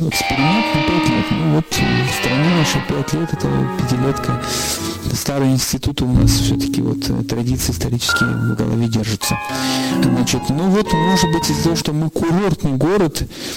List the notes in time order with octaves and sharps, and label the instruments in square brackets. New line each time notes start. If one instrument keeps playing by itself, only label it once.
[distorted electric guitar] F5 G5
D#4 D5
F#4 G4
G3 B4
F#2 F3
[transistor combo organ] A#4 D#5 F#5
G#5
F#2 F#3 G4 G#4 A#5
D2 B2 G#4 D#5 E5
F#2 E3 A3 E4 D6
[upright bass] A2 C#4
E2
[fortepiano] F6
[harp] D5 G#5 C6
[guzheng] C3
[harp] F#3 C4 E4
[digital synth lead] F#2 [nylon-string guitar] F5 G#5
[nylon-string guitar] A3 C5 [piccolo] A#5
[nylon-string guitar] F2 D3 [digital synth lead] A3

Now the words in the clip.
Эксперимент на 5 лет. Ну вот в стране нашей 5 лет, это пятилетка. Старые институты у нас все-таки вот э, традиции исторические в голове держатся. Значит, ну вот, может быть, из-за того, что мы курортный город,